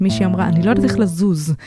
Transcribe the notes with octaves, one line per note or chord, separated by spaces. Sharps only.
A2
A2
G3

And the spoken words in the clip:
מישהי אמרה, אני לא יודעת איך לזוז,